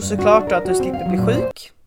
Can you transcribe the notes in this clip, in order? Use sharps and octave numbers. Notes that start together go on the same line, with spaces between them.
G2
F#4
D4
A#4
F#4
C4
F5
F#3
A#2
C5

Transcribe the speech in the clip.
såklart då att du slipper bli sjuk.